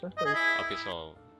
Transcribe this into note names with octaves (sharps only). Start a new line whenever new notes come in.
D#5
G#4
E4